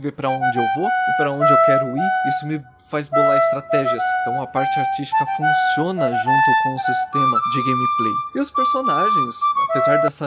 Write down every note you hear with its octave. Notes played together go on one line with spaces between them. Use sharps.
G5
F#5
G5
F#5
E5
F#5
E5
E5
E5
F#5
G5
A5
G5
F#5
E5
F#5
A5
G5
F#5
D6
E6
D6
D6
D6
D6
C#6
E5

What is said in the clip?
ver para onde eu vou e para onde eu quero ir. Isso me faz bolar estratégias. Então a parte artística funciona junto com o sistema de gameplay. E os personagens, apesar dessa